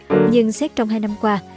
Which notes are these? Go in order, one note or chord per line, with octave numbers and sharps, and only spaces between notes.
D3 F#3 A#3